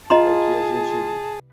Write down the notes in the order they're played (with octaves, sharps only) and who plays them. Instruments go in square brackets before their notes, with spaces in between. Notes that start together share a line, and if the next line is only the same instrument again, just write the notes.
[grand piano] F4 [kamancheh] G#4 A5 [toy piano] D#5 A#5 C6